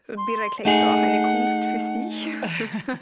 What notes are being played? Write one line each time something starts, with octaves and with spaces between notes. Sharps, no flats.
C6
A3 D#4 G#4 F#5